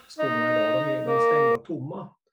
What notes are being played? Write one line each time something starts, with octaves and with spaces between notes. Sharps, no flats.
D#4
A#3